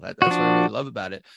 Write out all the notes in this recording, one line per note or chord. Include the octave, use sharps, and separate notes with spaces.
F3 D4 F#4